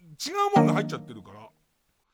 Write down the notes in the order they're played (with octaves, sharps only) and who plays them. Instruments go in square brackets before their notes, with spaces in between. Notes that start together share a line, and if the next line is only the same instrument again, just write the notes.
[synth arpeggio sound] D#3 F#3 A#3 D4 D#5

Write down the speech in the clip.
もんが入っちゃってるから。